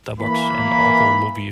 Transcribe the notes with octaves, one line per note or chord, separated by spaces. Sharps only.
E3 A#3 B5